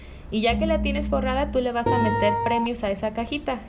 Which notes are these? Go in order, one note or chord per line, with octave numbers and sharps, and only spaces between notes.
B1 G#3
G#2 A#4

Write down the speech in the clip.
y ya que la tienes forrada, tú le vas a meter premios a esa cajita,